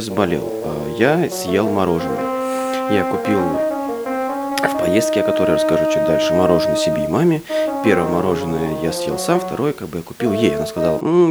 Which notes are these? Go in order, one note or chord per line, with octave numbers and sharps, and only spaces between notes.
A#2
A#2
A2
A#2
F#3
A3
A#3
A#3
C4
A#3
C4
A#3
C4
C#4
D#4
C#4
A#3
C4
C#4
C#4
D#4
D#4
C#4
C4
D#3
C#3
C#3
D#3
F3
F#3
F#3
A#3
A3
A3
D#4